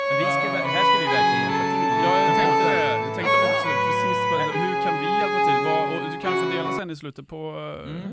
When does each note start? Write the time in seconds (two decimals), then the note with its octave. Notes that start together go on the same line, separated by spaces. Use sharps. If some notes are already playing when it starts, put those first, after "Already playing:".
Already playing: C#5 C#6
0.23 C#3 E3
0.66 B4 B5
1.08 C#3 F#3 G#4 G#5
1.52 A4 A5
1.95 C#3 E3
2.81 A2 E3
3.23 C#5 C#6
3.66 A2 F#3 B4 B5
4.52 C#3 F#3 G#4 G#5
5.38 C#3 F#3
6.24 C#3 E3 F#4 F#5